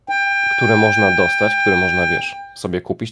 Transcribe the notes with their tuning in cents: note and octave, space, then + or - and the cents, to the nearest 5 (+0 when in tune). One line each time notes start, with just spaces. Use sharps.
G5 +20